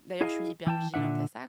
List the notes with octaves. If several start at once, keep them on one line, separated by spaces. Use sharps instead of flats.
E4 G#4 D#5 F5
E3 G5 A5
A#2 D3 D4 E5 F#5